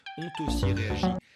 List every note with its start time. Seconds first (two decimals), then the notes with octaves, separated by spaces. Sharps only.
0.06 G5
0.22 G#6
0.35 A5
0.47 A#1
0.63 G2
0.77 F#6
0.90 D2
1.03 F#3